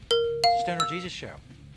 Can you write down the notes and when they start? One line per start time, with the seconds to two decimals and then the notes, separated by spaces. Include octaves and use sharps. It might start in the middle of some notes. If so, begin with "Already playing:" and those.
0.11 A#4
0.44 F5
0.80 E6